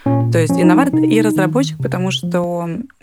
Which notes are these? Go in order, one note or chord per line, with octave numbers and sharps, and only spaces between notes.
A#2 C#4
F3 C#4
D#4
C#4
C3 D#4
D#3
C3
F3